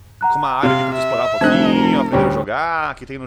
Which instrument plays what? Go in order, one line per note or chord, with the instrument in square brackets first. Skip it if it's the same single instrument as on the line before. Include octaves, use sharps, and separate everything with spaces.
[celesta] F#5 A#5 F#6
[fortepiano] C3 [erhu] F5 [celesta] C6 F6
[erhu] E5
[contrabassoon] F1 [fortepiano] D3 F#6 [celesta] C5 A5 G#6
[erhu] A#4
[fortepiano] D2 G3 C#4